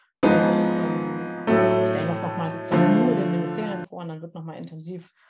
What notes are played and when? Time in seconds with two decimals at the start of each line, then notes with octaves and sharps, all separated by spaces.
0.23 G#2 F3 G#3 B3 D#4
1.47 A2 F#3 A3
2.72 D3 F3 A3